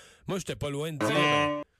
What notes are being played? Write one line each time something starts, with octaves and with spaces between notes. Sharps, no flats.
G#2
A3
D3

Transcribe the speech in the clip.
Moi j'étais pas loin de dire ben